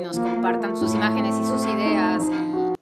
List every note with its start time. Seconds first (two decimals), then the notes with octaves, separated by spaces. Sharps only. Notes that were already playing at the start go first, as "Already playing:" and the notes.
Already playing: F4 C5
0.13 F3 A#3
0.36 A#3
0.47 A#4
0.59 A3
0.81 A2
1.15 C4
1.50 C4
1.85 D#4
2.19 F3 D#4
2.53 F#4